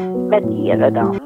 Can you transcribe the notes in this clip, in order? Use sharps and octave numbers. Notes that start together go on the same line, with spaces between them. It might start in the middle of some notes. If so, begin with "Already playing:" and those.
Already playing: F#3
B3
A2
A2
G3